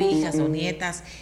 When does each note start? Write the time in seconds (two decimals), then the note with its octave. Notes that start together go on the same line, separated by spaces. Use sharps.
0.01 G3
0.12 D#3
0.23 D4
0.34 D#3